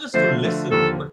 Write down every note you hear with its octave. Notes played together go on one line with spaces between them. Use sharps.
D3 F3 A3 C5
D3 F3 A3
D#2 D3 F3 A#3 A4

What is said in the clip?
just to listen, but